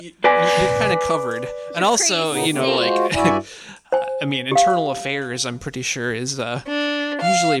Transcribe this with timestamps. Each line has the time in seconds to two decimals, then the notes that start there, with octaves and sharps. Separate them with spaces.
0.24 B4 D5 G#5
2.30 A#2 C#3 B3 D#4
2.52 D3 D#3 A3 B3 G4
2.65 C#4 F4 G4 A4 A#4
2.77 G#3 F4 F#4 C5
3.14 G2 E4 F#4 D5 E5 G#5
3.92 C5 G#5
4.52 G4 F5
6.68 D4
7.22 F5